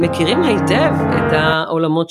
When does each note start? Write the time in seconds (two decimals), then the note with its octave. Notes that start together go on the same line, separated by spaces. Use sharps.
0.01 F#1 C4
0.29 F#2
0.56 D#3
0.84 F#1
1.00 A3
1.12 C#2 A#3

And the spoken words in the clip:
מכירים היטב את העולמות